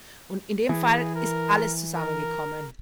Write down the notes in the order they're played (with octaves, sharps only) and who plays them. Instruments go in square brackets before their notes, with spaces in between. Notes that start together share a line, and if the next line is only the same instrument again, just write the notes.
[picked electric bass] E3 [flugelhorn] G#4
[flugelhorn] A#4
A#4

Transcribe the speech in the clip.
Und in dem Fall ist alles zusammengekommen.